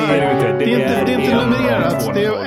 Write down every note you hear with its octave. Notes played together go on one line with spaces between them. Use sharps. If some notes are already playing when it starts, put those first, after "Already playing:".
Already playing: D3
C#4 E5
F#5
C#3 G4
C#4 F#4
B2
G3
F#2
G4
C#4 F#4
B2 G4
A#1 A#4
B4
A#2 A#4
B3 C#5
C#3 D5
B3 E5
B2 D5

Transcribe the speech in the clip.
här. är det ju inte. Det det är är inte, det är inte en av numrerat. Det är 212,